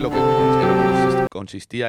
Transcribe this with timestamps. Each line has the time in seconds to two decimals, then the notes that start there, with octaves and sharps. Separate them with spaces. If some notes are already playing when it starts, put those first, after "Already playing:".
Already playing: D3
0.12 C3 A4
0.38 C3
0.63 F#3 G4
0.89 C3